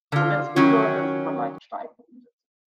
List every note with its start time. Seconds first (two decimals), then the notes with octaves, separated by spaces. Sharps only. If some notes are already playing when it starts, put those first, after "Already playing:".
0.12 D3 F4
0.56 D#3 F#3 C#4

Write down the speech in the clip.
Und wenn es gut läuft, dann sieht man leicht steigende Umsätze.